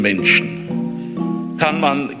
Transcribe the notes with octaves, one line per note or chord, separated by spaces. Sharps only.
E3 G#3 C#4 F4
D3 F3 A#3 C#4
F3 G#3 B3 E4
G3 C4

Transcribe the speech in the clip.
Menschen kann man